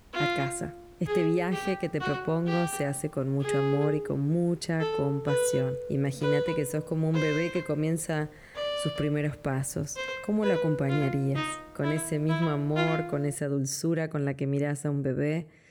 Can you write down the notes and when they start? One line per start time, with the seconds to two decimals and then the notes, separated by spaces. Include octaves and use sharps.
0.13 F4
1.07 G#4
1.53 G4
2.01 F#4
2.47 G4
3.40 G#4
4.80 A4
5.27 B4
6.21 B4
7.14 C5
8.55 D5
9.96 C5
10.43 B4
10.89 F4
11.35 D#4
11.83 E4
12.29 E4
12.76 F4